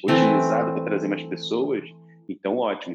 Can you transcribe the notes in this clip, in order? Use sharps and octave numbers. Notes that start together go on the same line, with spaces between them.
E3 A3 C4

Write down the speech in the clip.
otimizado para trazer mais pessoas. Então, ótimo.